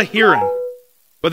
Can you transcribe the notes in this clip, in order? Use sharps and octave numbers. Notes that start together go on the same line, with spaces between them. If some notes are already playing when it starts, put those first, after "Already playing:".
G#4
F#5
A#5
G#5
B4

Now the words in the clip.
of hearing. What